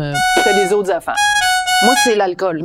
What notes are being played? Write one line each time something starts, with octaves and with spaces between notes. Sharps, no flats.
F#5
G#5
G#5
F#5
F#5
G#5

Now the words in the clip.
euh, C'était les autres affaires. Moi, c'est l'alcool.